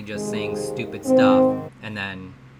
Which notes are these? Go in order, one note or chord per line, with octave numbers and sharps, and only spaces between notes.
F2 C3 D#3 G#3
G#2 D#3 C4